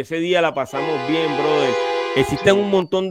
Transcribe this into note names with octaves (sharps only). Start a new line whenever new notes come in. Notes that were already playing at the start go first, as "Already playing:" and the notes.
F4 G4 G#4 B4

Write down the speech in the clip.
ese día la pasamos bien, brother. Existen un montón